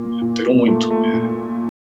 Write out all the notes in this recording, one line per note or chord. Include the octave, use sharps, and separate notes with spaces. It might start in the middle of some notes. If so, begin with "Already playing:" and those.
Already playing: A#2 A#3
A#2
A#2 A3
A3
A#2